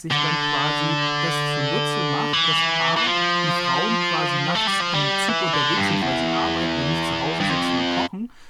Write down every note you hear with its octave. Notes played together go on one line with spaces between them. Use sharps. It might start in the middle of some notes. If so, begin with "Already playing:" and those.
D3
E3
E3
F3
A3
G3
F3
G3
E3
D3
G2
E2
G2
F2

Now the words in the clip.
sich dann quasi das zunutze macht, dass A, die Frauen quasi nachts im Zug unterwegs sind, weil sie arbeiten und nicht zu Hause sitzen und kochen